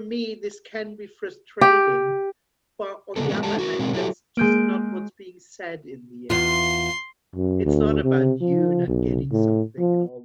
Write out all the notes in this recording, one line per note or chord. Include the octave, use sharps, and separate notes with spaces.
G4
C#3 A#3 B3 A4
F3 F#3 G#3 A3 B3 C#4
G#3 A3 G4 A4 D5 A5
D#4 F#4 A#4
B2 D#3 G#3 A#3 C4
F#3 E4 F#4 G4 A4
G#3 A#3 G6 D7
E2 F4 C6
F#2
D2
C3
F3
B1
A2
F3